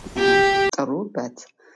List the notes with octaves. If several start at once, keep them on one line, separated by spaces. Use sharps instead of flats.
G4